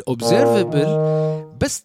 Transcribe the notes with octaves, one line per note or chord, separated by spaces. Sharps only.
A#2
D#3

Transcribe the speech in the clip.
observable بس